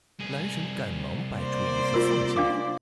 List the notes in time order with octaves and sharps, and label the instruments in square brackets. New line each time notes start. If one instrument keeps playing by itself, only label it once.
[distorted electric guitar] C2 G#4
[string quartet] A#3 C5 D5
[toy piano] F4 A#4
D4 F5 D6